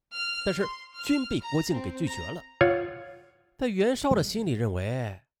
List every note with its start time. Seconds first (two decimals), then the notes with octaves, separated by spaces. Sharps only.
0.14 F6
0.60 C6
0.95 F6
1.42 A#5
1.73 C4
2.07 A#5
2.61 F4 C#5 F#5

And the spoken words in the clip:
但是均被郭靖给拒绝了。在袁绍的心里认为，